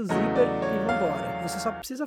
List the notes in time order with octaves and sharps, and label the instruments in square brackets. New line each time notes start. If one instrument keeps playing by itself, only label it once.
[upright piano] E2 C#3 F#3 A3 D#5
D5
C#5
F5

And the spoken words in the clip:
o zíper e vambora. Você só precisa